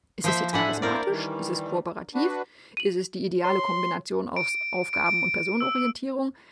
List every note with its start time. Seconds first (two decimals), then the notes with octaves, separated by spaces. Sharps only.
0.24 F3 A#3 C5 E5
0.53 A2 D4 E5 F#5 G#5 B5
0.82 A#3 E4 A#4 C5 D5
1.09 D#3 E3 G3
2.14 D4 F#4 B4
2.77 D#7 F#7
3.45 C#5 C6
4.36 D7
4.93 D7
5.06 D7
5.61 E6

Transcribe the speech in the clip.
Ist es jetzt charismatisch? Ist es kooperativ? Ist es die ideale Kombination aus Aufgaben und Personenorientierung?